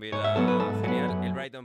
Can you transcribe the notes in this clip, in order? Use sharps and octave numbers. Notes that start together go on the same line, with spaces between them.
G#2 C#5
E5
F#3 B3 A4
B4
G#2 A4
F#3 B3
F#2